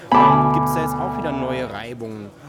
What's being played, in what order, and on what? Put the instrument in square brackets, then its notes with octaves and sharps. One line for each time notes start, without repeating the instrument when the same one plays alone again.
[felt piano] D2 B2 [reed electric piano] G#5 D6 [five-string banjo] A5 B5